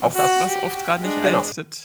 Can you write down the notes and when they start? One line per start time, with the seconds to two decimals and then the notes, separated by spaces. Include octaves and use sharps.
0.15 F#4
0.49 G4
1.02 G#3 D4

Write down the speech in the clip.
Auch das. Was oft gar nicht genau. eintritt.